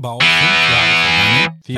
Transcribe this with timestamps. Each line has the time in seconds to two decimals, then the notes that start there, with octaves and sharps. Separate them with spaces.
0.21 E3 B3